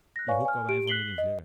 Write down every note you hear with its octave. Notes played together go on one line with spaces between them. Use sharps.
F#6 A#6
B4 C#5 D5 F5 G#5 C#6
G#5 F6
G4 D7
F#6 B6 C7 F#7 G7
D#5